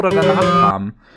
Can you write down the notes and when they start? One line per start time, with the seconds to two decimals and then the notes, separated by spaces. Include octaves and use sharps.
0.11 G3
0.22 F#3
0.42 F3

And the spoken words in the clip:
oder danach kam.